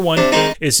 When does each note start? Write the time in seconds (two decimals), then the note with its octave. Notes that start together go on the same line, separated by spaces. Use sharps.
0.17 C3 D4
0.32 D#3 G#3 C4 D#4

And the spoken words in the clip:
1 is